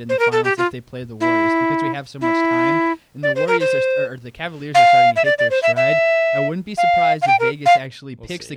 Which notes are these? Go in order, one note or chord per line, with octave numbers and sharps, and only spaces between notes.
C5
A#4
A4
G4
F4
E4
E4
D5
C5
A#4
C5
F5
E5
D5
D5
C5
E5
E5
F5
F5
G5
A#4
F5